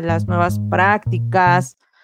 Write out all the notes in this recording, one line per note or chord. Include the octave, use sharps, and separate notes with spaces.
G#2
G#2
G#2
A#2
C3